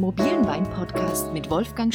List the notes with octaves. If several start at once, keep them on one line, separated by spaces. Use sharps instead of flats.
G#3 D#4 F#4 C#5 E5
G#3 D#4 F#4 C#5 E5